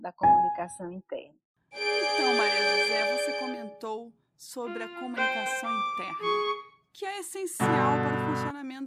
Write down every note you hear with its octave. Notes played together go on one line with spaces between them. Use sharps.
G#5
G#4 D5 G6 D7
F4
C5 G5
D6
G#4 C#6
G2 B2 D3